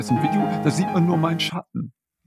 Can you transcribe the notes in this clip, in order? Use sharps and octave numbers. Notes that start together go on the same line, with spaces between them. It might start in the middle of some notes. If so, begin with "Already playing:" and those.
Already playing: G#2
G#5
D#3
G5
G#2 F5
D#3
G#5
G#2 G5
D#3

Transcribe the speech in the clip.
ist ein Video, da sieht man nur meinen Schatten.